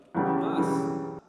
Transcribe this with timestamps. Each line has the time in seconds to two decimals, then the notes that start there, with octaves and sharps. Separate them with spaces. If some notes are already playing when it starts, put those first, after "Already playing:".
0.15 E2 C#3 E3 G3
0.56 C#3 E3 G3